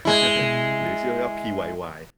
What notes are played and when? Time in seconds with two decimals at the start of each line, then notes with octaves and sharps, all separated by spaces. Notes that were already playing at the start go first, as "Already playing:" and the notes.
0.05 G#3 E4